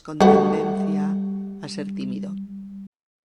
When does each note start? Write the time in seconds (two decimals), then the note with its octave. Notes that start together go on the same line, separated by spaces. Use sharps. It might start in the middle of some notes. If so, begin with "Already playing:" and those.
0.21 G3 A3 F#4